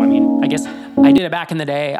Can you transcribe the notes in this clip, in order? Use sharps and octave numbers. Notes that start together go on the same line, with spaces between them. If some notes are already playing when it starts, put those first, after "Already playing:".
Already playing: A#3 C#4
D#4
C#4